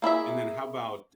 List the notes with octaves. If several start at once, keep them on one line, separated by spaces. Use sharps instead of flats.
A#3 E4 G#4 E5